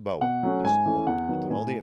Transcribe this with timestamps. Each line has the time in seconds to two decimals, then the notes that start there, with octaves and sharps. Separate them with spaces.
0.21 B2 F#5
0.43 F#3 A3 C#4
0.64 G#2 G#5
0.86 E3 A3 C#4
1.07 E2 F#5
1.28 D#3 F#3 B3
1.50 A2 G#5